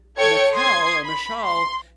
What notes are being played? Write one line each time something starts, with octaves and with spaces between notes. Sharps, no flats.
A4 C#5 G5 G#6 C#7 D7
C6 D#6 G#6 C7
B5
C6